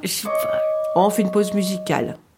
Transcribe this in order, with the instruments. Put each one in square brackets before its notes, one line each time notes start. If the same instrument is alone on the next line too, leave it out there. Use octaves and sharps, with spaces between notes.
[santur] C#5 D#5 C#6 D6